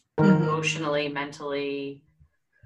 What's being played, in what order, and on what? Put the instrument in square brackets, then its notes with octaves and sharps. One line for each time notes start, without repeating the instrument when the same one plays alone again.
[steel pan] D#3 A#4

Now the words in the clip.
Mhm. emotionally mentally